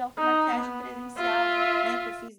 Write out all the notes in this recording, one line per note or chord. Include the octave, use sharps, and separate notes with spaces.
D#4
B3
F4 E5